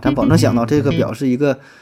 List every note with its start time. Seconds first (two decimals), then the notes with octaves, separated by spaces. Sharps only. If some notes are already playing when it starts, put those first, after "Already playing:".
0.05 A1 D4
0.22 C#4
0.30 A2
0.38 B3
0.53 A2
0.76 A2
0.90 E3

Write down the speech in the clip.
咱保证想到这个表是一个